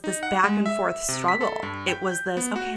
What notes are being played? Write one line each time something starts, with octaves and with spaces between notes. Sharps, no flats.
D#4
F#5
G#3
E5
C3
B6
A4
G2
G5
G6
B3
F#4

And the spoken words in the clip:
this back and forth struggle. It was this, okay,